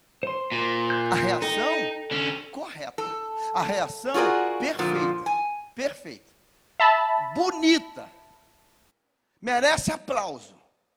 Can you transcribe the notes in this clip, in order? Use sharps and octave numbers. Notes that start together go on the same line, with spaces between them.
C5 C6
A#2
C6 F#6 G6
D#4 A4 G5
D3 C#4
A4
F4 F#4 G#4 A#4 D5
F2 A#2 D3 F3
G#5
E5 A5 B5